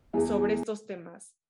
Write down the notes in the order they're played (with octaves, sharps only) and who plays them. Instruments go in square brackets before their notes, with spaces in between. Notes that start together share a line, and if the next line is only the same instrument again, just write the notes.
[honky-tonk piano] E2 E4 G#4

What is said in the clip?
sobre estos temas.